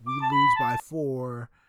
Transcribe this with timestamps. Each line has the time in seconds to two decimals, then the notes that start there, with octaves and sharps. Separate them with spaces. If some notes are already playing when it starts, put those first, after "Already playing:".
0.07 D6
0.22 A5
0.31 B5
0.55 A5